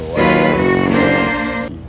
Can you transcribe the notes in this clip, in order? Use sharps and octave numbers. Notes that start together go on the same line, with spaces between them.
D#2 F#3 F4 B4
F#1 F#4
A#3 D4 C5